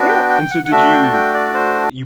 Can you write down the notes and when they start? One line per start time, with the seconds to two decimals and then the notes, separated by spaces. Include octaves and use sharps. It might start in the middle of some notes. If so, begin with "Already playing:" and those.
Already playing: B3 D4 F#4
0.09 G5
0.30 G5
0.51 F#5
0.65 F#5
0.71 A3 D4 F#4 E5
0.92 G5
1.03 A5
1.13 G5
1.34 D5
1.54 C5